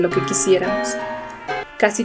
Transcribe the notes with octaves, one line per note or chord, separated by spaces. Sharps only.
C#3 G4 G#4 E5
A#3 B3 G4 D#5 G#5
A2 A#5
G#4 A4 C5 F#5 G#5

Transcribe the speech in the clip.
lo que quisiéramos. Casi